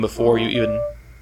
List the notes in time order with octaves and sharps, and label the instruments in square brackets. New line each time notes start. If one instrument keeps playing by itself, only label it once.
[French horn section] G3 A3 F4
D5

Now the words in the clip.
before you even